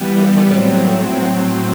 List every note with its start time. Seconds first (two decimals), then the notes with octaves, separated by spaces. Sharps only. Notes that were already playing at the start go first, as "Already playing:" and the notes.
Already playing: E3 G3 B3
0.45 A2 F#3 C4